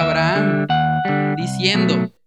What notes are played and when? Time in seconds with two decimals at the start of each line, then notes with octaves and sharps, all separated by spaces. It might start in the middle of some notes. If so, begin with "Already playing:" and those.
0.01 D#2 E5
0.35 D3 G3
0.69 D#2 F#5
1.05 D3 G3
1.40 C2
1.74 B2 F#3 A3